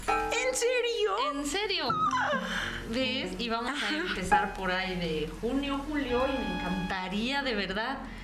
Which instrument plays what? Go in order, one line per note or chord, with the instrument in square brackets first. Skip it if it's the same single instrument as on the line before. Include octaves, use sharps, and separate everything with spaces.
[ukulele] D#4 A4 G5 G#5
[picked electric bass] G#1 D#2 C3 F3
F1 C4
F#3 A3 A#3
F#1 A#2
A2 A3
F#3
[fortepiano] G#5
[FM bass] B1 [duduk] D4 [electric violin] G#5